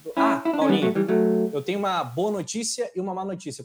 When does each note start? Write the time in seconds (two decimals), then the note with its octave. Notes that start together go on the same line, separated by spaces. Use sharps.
0.17 C#4 E4
0.45 E4
0.53 D4
0.62 C#4
0.69 G3 B3
0.82 F#3 A3
0.95 E3 G3
1.08 F#3 A3